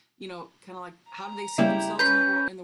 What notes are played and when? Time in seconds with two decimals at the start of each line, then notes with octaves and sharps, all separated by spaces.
1.11 A#5
1.58 C#3 G3 A#3 E4 G4
1.99 C#4 B4 A#5 C6 G6 B6